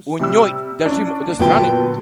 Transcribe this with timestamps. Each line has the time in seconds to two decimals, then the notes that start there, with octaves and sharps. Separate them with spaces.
0.19 C3 G3 E6
0.85 C#4 D4
1.40 A#2 D3 F#3 B3 B4 G5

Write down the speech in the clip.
u njoj da živimo od strane,